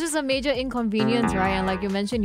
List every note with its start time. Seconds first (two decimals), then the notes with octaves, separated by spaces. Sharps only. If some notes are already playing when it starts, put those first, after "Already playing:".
0.99 C3
1.11 C3
1.23 E2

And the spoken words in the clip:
just a major inconvenience, right? And like you mentioned,